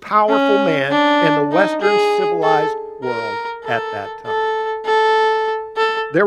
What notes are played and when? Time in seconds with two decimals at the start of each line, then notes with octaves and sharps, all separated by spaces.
0.29 C#4
0.91 D4
1.52 D#4
1.81 G#4
2.42 A4
3.04 A#4
3.64 A4
4.26 A4
4.85 A4
5.77 A4